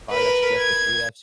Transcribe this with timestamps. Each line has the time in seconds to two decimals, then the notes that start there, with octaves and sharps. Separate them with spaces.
0.11 A#4 B4
0.57 G#6